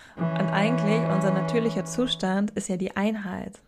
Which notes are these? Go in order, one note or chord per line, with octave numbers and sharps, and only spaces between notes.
E3 C#4